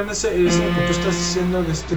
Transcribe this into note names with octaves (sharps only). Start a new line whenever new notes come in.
F3